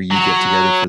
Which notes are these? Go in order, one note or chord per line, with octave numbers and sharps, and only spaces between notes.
F#3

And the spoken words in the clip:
you get together for